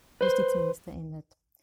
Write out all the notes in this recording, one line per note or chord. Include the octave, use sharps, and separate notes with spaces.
B4 C5